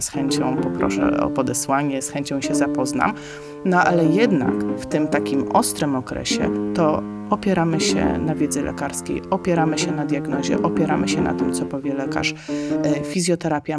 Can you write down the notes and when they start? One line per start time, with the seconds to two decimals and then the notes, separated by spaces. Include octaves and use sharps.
0.14 D#3
0.29 D3
0.36 D#3
0.53 D#3
0.58 F2 F3
0.79 G2 G3
0.96 D#4
1.01 D3 D4
2.44 D#4
2.53 D3 D4
3.82 D#3 D#4
4.04 D3 D4
4.26 C3 C4
4.42 G3
4.47 G#2 G#3
4.69 C3 C4
4.91 D#3 D#4
5.12 G#2 G#3
6.30 A#3
6.42 G#2 G#3
7.72 G3
7.80 G#3
7.88 G2 G3
8.04 F2 F3
9.57 D3
9.67 D#3
9.81 F3
9.89 D#3
10.10 D#3
10.32 F2 F3
10.48 A#3
10.53 G#2 G#3
10.75 G2 G3
10.91 F3
10.97 G2 G3
11.10 D#3
11.18 F2 F3
11.40 F2 F3
11.84 D3
12.05 D#3
12.48 D3 D4
12.70 D#3 D#4
12.85 D#4
12.92 D3 D4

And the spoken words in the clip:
z chęcią poproszę o podesłanie, z chęcią się zapoznam. No ale jednak w tym takim ostrym okresie to opieramy się na wiedzy lekarskiej, opieramy się na diagnozie, opieramy się na tym, co powie lekarz. E, fizjoterapia